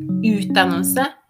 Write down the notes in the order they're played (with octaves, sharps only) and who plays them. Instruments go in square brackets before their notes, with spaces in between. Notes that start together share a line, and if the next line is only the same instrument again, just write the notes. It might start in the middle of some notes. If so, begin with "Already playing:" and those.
Already playing: [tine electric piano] C#3 D#4
F#3
C#4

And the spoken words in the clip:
utdannelse